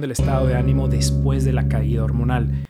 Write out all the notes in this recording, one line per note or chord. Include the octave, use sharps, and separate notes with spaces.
C#2 C3 E3 F#3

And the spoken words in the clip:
del estado de ánimo después de la caída hormonal.